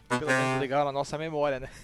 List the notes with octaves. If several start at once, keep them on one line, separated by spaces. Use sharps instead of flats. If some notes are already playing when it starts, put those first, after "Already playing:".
B2
C3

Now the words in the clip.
pelo menos legal na nossa memória, né?